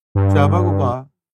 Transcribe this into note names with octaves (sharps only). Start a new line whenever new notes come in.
G2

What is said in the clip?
صحابہ کو کہا،